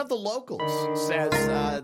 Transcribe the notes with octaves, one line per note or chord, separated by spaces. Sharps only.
D3 D#3 B5
C#2 G#3 F4 A#4